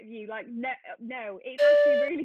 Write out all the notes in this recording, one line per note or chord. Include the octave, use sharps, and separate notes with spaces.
D5